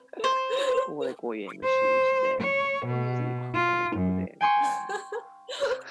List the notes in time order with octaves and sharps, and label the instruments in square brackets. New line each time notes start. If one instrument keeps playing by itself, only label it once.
[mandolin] C5
[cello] C5
C#5
B2
F4
F#2
[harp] G5 G#5 C6 C#6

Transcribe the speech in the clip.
ここでこういう MC して、うん、次ここの曲で、みたいな。